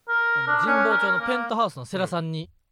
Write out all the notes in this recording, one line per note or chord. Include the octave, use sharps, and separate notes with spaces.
A#4
D4
C#4
A#4
A#3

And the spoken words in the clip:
あの神保町のペントハウスの世良さんに